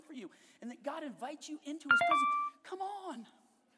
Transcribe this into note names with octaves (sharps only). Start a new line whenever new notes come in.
F6
F5
D6